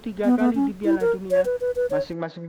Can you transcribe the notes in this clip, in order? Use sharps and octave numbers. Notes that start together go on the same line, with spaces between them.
B3
B3
C#4
E4
A#4
C#5
B4
B4
B4
C#5